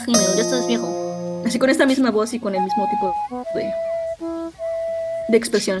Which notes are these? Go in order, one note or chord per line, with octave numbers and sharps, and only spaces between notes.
F3 D#5
G#5
G#5
B3
E5
E4
E5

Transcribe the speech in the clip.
Jimeno, ya estás viejo. Así con esta misma voz y con el mismo tipo de, de expresión